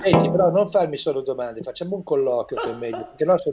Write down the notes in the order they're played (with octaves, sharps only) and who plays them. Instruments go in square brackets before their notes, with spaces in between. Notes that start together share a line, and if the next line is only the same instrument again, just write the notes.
[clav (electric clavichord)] E3 G3 G#3 A#3 C4 E4